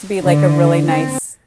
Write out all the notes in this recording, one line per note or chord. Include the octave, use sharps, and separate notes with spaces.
D3
C4